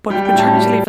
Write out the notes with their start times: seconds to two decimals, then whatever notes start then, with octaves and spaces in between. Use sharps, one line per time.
0.10 G3 G5
0.25 G5
0.32 A2
0.39 A5
0.53 G3